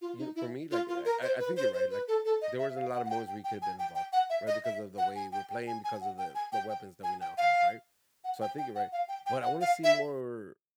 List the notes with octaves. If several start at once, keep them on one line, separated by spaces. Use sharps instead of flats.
F4
D#4
E4
F4
F4
A#4
C5
B4
C5
C5
B4
A4
A4
D#5
E5
F5
F#5
F#5
G5
G5
G5
G#5
G5
G5
F#5
E5
D#5
E5
F#5
G#5
G5
G5
G#5
G#5
F#5
G5
G#5
G5
G5
G#5
G5
F5
F#5
G5
G5
F#5
F5
G5
G5
F#5
F5
E5